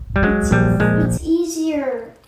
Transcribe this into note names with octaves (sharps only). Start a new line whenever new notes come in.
G3
F#3 G#3
A#1 G3
A#1 G#3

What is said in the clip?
It's, it's easier.